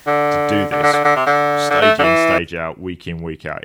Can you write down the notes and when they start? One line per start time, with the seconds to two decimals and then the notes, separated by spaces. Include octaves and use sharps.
0.07 D3
0.71 D3
0.83 D3
0.93 D3
1.05 D3
1.16 C3
1.26 D3
1.70 D3
1.82 A3
1.99 D3
2.03 E3